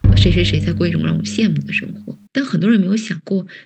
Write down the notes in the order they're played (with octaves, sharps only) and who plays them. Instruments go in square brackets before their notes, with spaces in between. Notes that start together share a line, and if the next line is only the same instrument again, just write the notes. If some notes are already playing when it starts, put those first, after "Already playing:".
[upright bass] G2 G#3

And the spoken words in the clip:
谁谁谁在过一种让我羡慕的生活，但很多人没有想过。